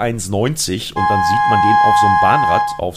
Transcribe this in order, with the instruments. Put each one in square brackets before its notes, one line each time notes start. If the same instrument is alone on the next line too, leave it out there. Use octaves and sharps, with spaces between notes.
[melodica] G#5 C6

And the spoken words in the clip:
1,90 und dann sieht man den auf so einem Bahnrad, auf